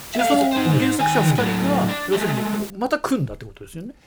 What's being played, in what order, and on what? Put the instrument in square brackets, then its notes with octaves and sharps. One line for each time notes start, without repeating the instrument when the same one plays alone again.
[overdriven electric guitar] E5 F5
D#4 C5
D#3 G#5
A2 F#3
D4
G#3 A3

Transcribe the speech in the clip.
でその原作者2人が、要するに また組んだってことですよね。